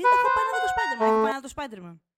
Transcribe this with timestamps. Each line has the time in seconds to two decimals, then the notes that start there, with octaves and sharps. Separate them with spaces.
0.04 B4
0.25 C5
0.53 F#5
0.78 A#5
1.00 A3